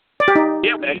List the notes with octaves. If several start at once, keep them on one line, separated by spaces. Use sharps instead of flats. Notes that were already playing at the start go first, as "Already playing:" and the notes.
D5
G4
D#4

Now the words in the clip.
yeah, That